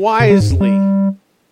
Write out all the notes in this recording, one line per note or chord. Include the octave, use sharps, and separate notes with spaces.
C3
G3
G#2
F2
G3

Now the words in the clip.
wisely,